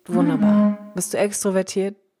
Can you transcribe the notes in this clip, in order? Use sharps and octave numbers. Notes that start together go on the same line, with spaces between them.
A3
C#4
D4
C4
G#3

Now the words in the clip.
Wunderbar. Bist du extrovertiert?